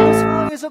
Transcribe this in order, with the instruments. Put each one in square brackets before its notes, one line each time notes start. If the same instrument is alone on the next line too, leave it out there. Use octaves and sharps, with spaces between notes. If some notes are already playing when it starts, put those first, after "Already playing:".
Already playing: [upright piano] A1 A4